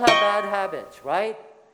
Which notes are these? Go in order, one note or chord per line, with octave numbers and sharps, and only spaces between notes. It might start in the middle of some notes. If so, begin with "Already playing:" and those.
D#5 G5 C#6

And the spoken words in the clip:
have bad habits, right?